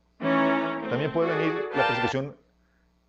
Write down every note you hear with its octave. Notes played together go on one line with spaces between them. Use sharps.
D#3 E3 A3 C#4 C#5 A#5
A3 C4
F#4 G#4 A4 D5
A#4 B4 D5 F5 G5 A5